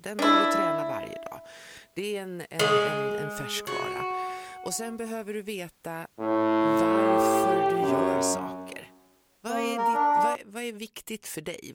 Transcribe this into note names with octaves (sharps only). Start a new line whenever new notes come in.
D4 E4
G#3
F#4
A2
G4
F#2
A#3
A#4
D4